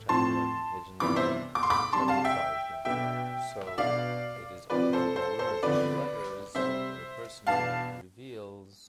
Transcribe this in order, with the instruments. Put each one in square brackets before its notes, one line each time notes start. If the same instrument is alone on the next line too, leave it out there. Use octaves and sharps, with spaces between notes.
[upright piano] A2 F3 C4 A5 C6
F2 C3 E3 B3 D4 B5 D6
C5 E5
D6
C6
B5 D6
C3 G3 D4 A5 C6
F5 A5
E5 G5
B2 B3 D4 E5 G5
E5
B2 B3 D4 D5 F5
C3 F3 C4 B4 D5
A4 C5
A4 C5
A4 C5
E2 D3 F3 C4 B4 D5
C3 G3 C4 C5 E5
E2 B2 B3 D4 F5 A5